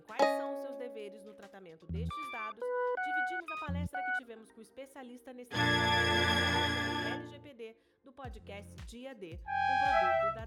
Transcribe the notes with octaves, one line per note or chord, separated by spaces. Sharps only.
C#4 D#5
E2
D6
B4
F#5
D#6
F2
F#5
F2 A#2 D4 G#6 A6
G5 G#5
E5